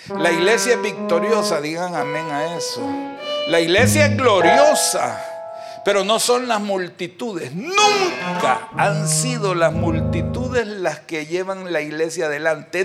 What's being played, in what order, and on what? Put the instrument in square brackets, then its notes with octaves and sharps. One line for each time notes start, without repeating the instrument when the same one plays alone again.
[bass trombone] G3
G#3
[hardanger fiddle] B4
C#4
D5
[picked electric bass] G#2
[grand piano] B4 E5 F5 G#5 A5 G#6
[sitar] B3 G#4
E4 G4
B2
F3
G#3 A3
[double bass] D#3
D#2 G#2